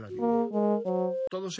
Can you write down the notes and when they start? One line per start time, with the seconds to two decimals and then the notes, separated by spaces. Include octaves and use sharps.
0.09 F#4
0.20 A#3
0.31 G#4
0.53 G#3 A#4
0.85 F#3 C5 C#5